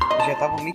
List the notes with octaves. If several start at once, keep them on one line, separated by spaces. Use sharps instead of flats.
C6
D#5
A5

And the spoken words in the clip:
e já estavam meio